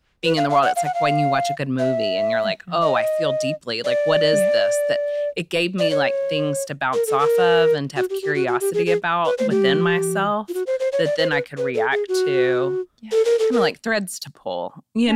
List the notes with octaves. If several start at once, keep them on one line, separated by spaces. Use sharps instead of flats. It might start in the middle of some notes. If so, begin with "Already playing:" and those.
B4
F5
F5
F#5
F5
F#5
F5
E5
D#5
D5
D5
C#5
A#4
A4
A#4
F#4
G4
G4
F#4
F#4
G4
G#4
G#4
B4
C5
G4
F4
F#4
C5
C5
C#5
D5
C5
B4
B4
A4
G#4
F#4
A4
A#4
A4
A#4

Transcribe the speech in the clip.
being in the world. It's like when you watch a good movie and you're like, Mhm. oh, I feel deeply. Like, what is Yeah. this? That it gave me like things to bounce off of and to have curiosity about within Mm. myself that then I could react to. Kind of like threads to pull, you Yes.